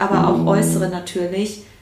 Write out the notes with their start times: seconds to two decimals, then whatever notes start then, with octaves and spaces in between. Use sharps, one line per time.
0.12 E2
0.19 F2
0.26 A#2
0.33 E2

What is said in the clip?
aber auch äußere natürlich